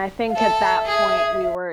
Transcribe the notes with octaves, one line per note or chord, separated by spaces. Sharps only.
F5
A4 E5
G#4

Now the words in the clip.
I think at that point we were